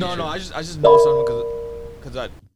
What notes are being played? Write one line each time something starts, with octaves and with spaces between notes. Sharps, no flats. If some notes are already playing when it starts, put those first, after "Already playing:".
A#4 D5 E5 B5